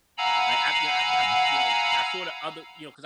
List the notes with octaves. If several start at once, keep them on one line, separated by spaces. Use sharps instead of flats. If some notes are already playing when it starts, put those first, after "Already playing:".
F5 F#5 G#5 A#5 B5 E6